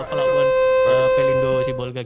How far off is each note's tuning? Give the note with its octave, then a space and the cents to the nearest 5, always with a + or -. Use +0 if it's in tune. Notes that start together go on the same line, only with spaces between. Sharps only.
C5 -15